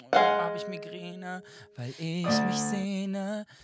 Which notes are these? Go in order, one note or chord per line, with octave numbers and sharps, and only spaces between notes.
G#3 F5 F#5
D2 D5 D#6